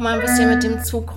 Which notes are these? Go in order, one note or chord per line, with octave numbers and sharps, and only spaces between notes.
D#5
B4
B3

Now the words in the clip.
mal ein bisschen mit dem Zug